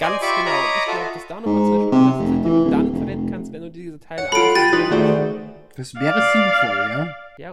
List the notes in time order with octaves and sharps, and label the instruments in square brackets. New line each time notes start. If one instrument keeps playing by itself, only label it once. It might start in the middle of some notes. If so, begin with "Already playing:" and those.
[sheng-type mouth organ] C5 D5 D#5 G#5
F4 G4 E5 B5 C#6 D6
C#5 D#5 A#5 B5 D6 D#6
F4 F#4 A4 E5
[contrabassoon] G#2
C3
F1
E3
D1
F1
F1
[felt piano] C#5 [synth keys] F#5
[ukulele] F4 A4 [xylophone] B5 D7
[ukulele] G4 [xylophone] A6 [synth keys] D#7
[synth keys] E3 F4 [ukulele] D#4 B4
[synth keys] D#3 A3 C5 [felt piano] F#4 G#4 D5
[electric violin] D5 F5